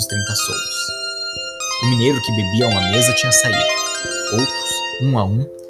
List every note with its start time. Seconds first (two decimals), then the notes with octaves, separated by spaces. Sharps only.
0.10 G6
0.27 F6
0.39 D#6
0.53 F6
1.60 D#6
1.71 C6
1.83 A#5
2.61 F5
2.71 G5
2.82 F5
2.93 D#5
3.53 F5
3.61 D#5
3.69 C6
3.77 D#6
3.86 F6
3.95 G6
4.11 F6
4.27 D#6
4.39 A#5
4.50 A#5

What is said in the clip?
os 30 soldos. O mineiro que bebia a uma mesa tinha saído. Outros, um a um,